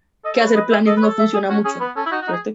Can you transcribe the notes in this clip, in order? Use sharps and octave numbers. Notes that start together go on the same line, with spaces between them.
A4 D#5
A4
C#5
B4
D#5
E5
A4 D#5
B4
C#5
A4
E5
G#4
C#4 F#4
C#4 G#4
B3 B4
C#4 A4
E4
D#4 F#4
F#4
D#4
G#4